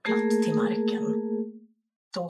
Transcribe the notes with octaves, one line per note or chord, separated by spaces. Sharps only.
A3 A#3 G#4 A#4